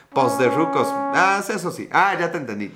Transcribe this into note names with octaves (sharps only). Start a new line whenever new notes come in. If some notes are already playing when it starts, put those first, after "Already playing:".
C#4
C#4